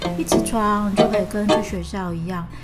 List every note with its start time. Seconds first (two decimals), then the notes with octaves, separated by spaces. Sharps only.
0.02 F3 C5
0.32 D2 E3 F#3
0.98 G#3 B3 F4 G4 E5 F#5
1.14 G#3
1.49 D#4 F#4 G4 A4 G#5 A5